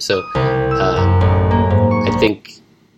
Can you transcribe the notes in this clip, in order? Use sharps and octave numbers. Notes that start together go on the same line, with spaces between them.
D#6
C2
E6
F#2
A1
A#3
G#2
C#6
A#1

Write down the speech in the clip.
So um, I think